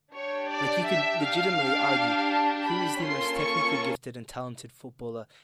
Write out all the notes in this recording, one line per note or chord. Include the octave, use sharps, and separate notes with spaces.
D4 G4 C#5
D5
E5
F5
D4 G4
A5
B5
A#3 C#4 F4 A4 C6
C#6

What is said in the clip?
Like you can legitimately argue who is the most technically gifted and talented footballer